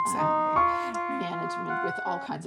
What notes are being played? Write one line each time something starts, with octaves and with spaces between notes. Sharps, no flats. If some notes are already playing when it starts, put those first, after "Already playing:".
Already playing: C6
D#4
F4 C#6
F4
F4
F#5
C#4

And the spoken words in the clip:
exactly. Um, management with all kinds